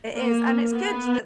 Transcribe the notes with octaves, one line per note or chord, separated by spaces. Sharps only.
A#3
B3